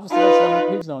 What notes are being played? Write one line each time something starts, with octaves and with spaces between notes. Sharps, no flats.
D#4 F4 B4